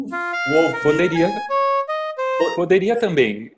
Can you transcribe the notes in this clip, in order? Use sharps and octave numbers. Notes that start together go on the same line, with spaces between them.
F4
F5
A#4
G#5
C#5
D#5
C5
A#5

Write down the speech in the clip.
Wolf. Poderia. Poderia também.